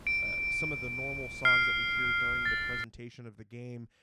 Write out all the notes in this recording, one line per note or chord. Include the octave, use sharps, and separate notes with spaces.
D7
F6 C7
A6